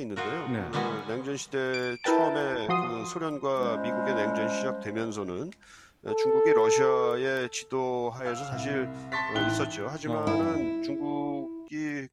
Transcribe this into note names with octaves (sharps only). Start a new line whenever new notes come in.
D#4 F4 F#4 A#4
D#3 G3 G#3 B3 F#4 G#5
D7
E4 A#4 B4 G5 A5
F3 F#4 C6 D#6
F3 G3 G#3 C#4 C5
A4
F5 E6
C2
A5 C6 C#6 A6 B6
A1 D#3 E4 G5 F#6 G7
E4